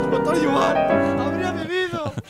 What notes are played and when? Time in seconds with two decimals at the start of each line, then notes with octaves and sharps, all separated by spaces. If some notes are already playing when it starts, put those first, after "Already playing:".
Already playing: E1 E2 C#3 G3 A#4 B4
0.12 A#4
0.32 B4
0.46 A#4 C#5
0.61 C#5 E5
0.75 D#5 G5
0.89 G2 G3 C#4 E4 C#5 E5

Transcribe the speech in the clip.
Doctor Yuan, habría vivido.